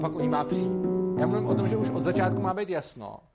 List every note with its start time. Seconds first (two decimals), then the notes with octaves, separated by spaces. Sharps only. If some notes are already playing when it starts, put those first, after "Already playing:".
Already playing: D#3
0.19 B3
0.51 F#3
0.84 F#3
1.17 B2
1.49 A1
1.82 C4
2.14 A1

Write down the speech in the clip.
pak o ní má přijít. Já mluvím o tom, že už od začátku má být jasno,